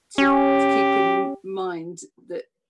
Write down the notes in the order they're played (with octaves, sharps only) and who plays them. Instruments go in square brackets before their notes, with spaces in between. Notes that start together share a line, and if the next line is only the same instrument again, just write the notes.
[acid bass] C#4 [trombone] G4